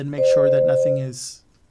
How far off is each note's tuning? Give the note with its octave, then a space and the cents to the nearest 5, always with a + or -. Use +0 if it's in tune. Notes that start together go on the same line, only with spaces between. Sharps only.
C5 +0 D#5 -45